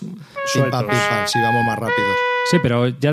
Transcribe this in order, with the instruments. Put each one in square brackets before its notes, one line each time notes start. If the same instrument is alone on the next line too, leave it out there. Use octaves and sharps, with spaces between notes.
[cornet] C#5
G#3
G#5
B4